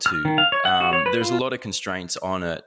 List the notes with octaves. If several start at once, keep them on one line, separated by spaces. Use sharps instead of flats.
F6
D#3
F5
C#5
F#5
F#4
C#5
B4
F4